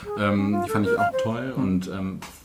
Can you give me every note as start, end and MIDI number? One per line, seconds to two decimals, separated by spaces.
0.05 0.19 68
0.19 0.34 72
0.37 0.50 61
0.51 0.65 65
0.68 0.79 69
0.83 0.97 70
0.98 1.08 77
1.12 1.25 72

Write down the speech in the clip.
Ähm, die fand ich auch toll und ähm,